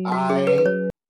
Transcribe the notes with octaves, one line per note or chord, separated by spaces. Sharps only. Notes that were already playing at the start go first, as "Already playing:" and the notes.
Already playing: F#3
F#4
C#4 G#4
B4
B4
F#3 C#5